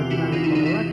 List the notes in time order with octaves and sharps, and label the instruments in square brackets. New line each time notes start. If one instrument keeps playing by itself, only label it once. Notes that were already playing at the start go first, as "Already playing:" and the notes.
Already playing: [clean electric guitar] E2 C3 E3 [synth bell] F4 G4
[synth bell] E4 F#4
D#4 F4
E4
D#4
E4